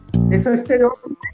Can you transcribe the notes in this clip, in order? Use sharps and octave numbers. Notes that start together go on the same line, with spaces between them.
A#1